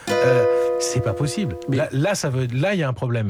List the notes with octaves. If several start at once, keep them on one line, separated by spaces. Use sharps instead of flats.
F4 B4 D#5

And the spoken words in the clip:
Euh, c'est pas possible. Mais là, là, ça veut, là, il y a un problème.